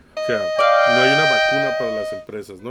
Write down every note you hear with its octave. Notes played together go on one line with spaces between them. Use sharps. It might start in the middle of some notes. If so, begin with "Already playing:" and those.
D#5
D5 F5 G5